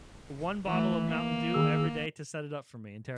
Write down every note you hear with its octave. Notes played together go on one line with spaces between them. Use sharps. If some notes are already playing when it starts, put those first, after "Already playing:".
E3 A3
A#3
D#3 G#4 E6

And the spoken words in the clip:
one bottle of Mountain Dew every day to set it up for me and tear